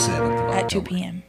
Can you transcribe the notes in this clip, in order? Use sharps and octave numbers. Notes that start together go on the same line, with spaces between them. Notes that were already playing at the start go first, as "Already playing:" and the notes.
Already playing: A#2 A#3
A#3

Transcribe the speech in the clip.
The 7th of October at 2 p.m.